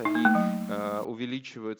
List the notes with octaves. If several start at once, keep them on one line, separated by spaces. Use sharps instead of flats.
D#4
A#3
A3
F#3